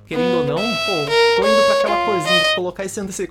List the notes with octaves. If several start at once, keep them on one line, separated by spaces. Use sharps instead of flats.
B3
E5
A#4
C#5
F4
D#5